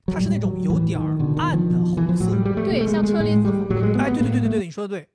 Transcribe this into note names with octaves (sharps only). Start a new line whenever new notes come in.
F#3
A2 G3
F#3
A2 E3
D#3
B2 D3
D#3
F3
B2
E3
F3
A2 F#3
G3
G3
A3
B2 A3
A3
G#3
G#3
A2 G#3
G3
A2 F#3
G#3
B3
B3
A2 A#3
A3